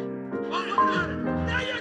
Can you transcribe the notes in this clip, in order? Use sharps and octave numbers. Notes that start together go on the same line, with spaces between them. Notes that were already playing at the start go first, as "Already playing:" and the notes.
Already playing: C3 G3 A#3
G#3 C#4 F4 A#4
G#3 D#4 A#4 C6
G#3 D#4 G4 C5